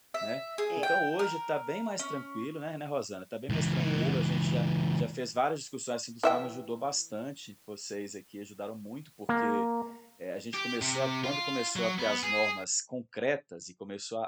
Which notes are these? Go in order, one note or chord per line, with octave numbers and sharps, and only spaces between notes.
E5
G#4
G5
A#4
C#4
C#2 E3
E3 E5 G5
A#3
G4
C3
F4
F#3
B3
G#4